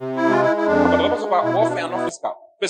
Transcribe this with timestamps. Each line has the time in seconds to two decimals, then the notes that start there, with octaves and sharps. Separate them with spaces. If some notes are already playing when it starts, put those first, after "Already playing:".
Already playing: C3
0.16 E4
0.29 G#3 F4
0.42 E4
0.56 E4
0.67 F2 D4
1.05 G#3
1.43 B2 E4
1.60 E4
1.69 D4
1.81 B3
1.94 E4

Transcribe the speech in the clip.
For the weapons of our warfare are not physical,